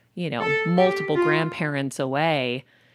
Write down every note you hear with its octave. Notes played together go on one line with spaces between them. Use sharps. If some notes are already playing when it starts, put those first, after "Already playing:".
A4
G4
F4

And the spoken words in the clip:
you know, multiple grandparents away